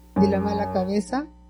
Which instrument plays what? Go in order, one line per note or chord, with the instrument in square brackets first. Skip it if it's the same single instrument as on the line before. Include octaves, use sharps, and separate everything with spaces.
[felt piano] F#2